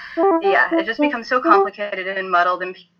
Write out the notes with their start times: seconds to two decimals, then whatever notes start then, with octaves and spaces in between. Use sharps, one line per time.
0.17 E4
0.23 G4
0.31 E4
0.44 G4
0.71 E4
0.98 D4
1.44 E4
1.54 G4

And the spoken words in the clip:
yeah it just becomes so complicated and muddled and,